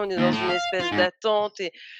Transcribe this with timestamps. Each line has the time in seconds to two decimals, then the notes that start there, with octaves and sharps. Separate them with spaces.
0.17 D#2
0.32 A2
0.49 F5
0.80 F4
0.92 G#2